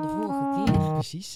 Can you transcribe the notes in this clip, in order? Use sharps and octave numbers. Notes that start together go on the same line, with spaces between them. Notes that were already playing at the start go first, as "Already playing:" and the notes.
Already playing: D#4
C#4
G#2 D#3
F#2